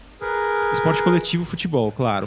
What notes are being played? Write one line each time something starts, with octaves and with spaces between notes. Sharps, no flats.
G#4 A#4 B4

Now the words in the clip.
Esporte coletivo, futebol, claro.